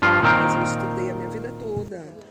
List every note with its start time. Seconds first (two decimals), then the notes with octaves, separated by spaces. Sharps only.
0.02 G2 F3 F4
0.22 A#2 D#3 C4 A#4 G5